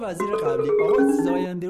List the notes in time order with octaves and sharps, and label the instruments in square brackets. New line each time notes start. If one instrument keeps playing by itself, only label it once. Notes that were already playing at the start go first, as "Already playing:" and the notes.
[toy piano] F#4
A4
A#4
A4
G#4
G4
G#4
C#4
D4
D#4
E4